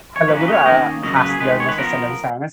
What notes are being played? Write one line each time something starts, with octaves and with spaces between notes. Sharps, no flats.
C#5
F3 A#3 C#4 B4
B4
D#5
C#5
D#3 A#3 C#4 D#5
C#3 F#3 A#3 D#5
B4
G#4
D#3 G#3 B3 B4
C#5
B4
F3 B3 A#4